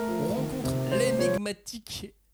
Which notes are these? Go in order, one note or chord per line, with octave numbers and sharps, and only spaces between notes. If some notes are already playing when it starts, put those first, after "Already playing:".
Already playing: A3 A#4
F3
D#3
C3
G#3 C5
F3 C#5